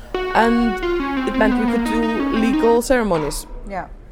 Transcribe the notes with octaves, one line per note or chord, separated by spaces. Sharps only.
F#4
F4
C#4
C4
C4
C4
B3
A#3
D#4
D#4
C#4
C4
D#4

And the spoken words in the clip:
and it meant we could do legal ceremonies, Yeah.